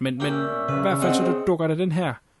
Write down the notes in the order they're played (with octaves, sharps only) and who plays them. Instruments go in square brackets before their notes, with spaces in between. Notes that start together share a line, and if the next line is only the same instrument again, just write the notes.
[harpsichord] A#3 G4 G5 [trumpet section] C#4 D5 E5
[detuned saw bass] C#3 [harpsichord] B4
[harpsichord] C#3 D#5 F#5 [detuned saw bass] C4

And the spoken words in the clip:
Men, men i hvert fald så der dukker der den her